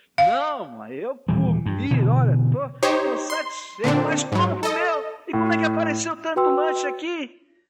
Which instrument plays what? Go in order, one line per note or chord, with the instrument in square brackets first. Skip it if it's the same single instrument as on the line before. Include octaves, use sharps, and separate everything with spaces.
[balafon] F5
[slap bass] D#1 E3 G3
G2
B2 D3 E3
[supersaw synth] D#4 G4 C5 C#5
C6
A#2 D3 C4 D4
G#2 F#3
A4 D#5
[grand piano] A2
[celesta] F#4 B4 G5 C6 E6